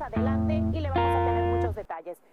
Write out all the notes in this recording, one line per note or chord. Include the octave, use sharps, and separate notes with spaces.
F2 A2
F4 A#4